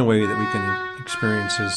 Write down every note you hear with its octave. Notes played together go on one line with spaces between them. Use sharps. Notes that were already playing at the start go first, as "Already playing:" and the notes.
F#4
F4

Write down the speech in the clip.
way that we can experience His